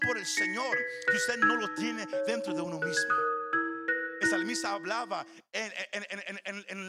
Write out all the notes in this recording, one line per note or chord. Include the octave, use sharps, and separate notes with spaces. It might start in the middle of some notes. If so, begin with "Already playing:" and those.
D#4 G#6 B6
D#4 A#6 C#7
B4 G#6 B6
B4 F#6 A#6
D#4 E6 G#6
D#4
C#5
D#4
A#4 F#6
G#6
D#6 F#6
A#4
E4 E6 G#6
B4 F#6 A#6
E4 F#6 A#6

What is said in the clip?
por el Señor, si usted no lo tiene dentro de uno mismo. El salmista hablaba en,